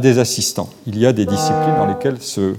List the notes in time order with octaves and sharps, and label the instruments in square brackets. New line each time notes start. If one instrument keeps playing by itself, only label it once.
[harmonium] D#3 [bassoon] B3